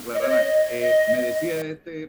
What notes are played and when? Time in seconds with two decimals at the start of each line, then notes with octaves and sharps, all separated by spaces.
0.14 D#5
0.21 C#5
0.29 D#5
0.81 D#5